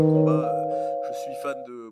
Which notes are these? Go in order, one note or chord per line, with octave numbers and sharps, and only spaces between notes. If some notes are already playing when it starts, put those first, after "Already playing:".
Already playing: D#3 B4
C#5
F5
C#5